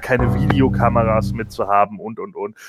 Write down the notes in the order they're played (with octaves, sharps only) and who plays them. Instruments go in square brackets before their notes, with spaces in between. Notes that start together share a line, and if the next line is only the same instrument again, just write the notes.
[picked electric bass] B1 G2